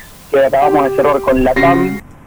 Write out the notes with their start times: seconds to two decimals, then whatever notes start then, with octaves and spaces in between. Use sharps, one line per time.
0.62 G4
1.56 C#3 F#4 A#6 C7